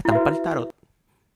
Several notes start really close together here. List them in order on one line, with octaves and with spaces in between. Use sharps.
E4 F#4 E5 B4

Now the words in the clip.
están para el tarot.